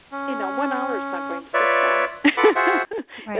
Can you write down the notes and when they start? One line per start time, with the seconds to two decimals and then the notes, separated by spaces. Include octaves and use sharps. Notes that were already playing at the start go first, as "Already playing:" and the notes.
0.12 C#4
1.54 F4 B4 C#5 D5 E5
2.37 F4 A4 B4 F#5 B5 D6
2.55 F4 F#4 G#4 C5 E5 F#5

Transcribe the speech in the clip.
you know, one hour is not going to fix that. right.